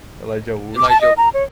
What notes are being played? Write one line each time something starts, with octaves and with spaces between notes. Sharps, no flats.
D6
A5
D#5
A#5
C#5